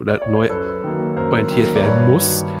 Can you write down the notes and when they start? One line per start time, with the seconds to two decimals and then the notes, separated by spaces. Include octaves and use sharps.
0.08 D5
0.22 C#5
0.36 C5
0.49 F#2 A4 B4
0.84 D#3 F#3 A#3
1.16 F#2 A#4 C5
1.51 D#3 F#3 A#3
1.76 D5
1.83 G2 B4 C#5
2.17 D#3 F#3